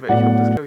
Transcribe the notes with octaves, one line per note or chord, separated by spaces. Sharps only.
A2 F#3 B3 D5 F#5